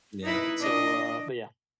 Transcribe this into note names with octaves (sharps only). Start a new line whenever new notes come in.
D#4 E4 B4
D4 D#5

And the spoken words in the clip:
Yeah. So, uh, but yeah.